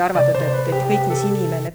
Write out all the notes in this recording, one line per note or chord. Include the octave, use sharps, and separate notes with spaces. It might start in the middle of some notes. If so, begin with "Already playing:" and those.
C3 D5
C5
B4
G4
G4
A4